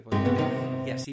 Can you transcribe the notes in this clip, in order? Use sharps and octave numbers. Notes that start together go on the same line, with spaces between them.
G#2 C3 G#3
B2 B3
C3 D#3 D#4